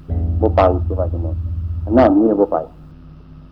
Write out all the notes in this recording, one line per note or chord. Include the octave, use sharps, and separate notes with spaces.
A#1 E2 G2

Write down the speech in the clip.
บ่ไปคือว่าจังไงหน้านี้บ่ไป